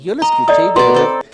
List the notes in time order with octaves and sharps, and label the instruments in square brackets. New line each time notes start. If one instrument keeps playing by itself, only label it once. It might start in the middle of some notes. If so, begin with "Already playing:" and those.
[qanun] D#5 [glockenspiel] A#5
[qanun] A4 [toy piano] D5 D#5 D#6
[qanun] B2 D5 [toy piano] C6
[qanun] C4 A4